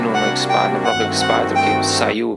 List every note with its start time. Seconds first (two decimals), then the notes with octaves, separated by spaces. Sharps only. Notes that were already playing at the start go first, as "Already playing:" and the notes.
Already playing: C3 G3 A#3 D4 F#4
0.14 F#5
0.50 G5
0.85 G2 D#3 A3 C4 F#4 F#5
1.20 F#5
1.56 G5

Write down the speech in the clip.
no, no Expat, no próprio Expat, que saiu,